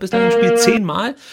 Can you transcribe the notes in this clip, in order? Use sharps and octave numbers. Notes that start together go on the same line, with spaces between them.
A#3